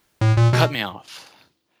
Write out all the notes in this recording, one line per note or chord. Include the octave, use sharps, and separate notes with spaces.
A2
A#2
B2